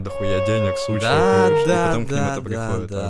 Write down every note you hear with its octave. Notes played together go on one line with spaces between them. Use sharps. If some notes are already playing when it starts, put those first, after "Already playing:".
C#5
A#4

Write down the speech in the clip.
дохуя денег, сучка, Да, крыш», да, и потом к ним да, это да, приходит, да.